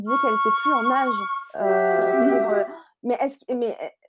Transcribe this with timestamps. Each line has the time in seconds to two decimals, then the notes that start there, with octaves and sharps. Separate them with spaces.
0.07 C#6 F6
1.61 F#4 G4 E5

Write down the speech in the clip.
disait qu'elle était plus en âge ah pour. mais est-ce mais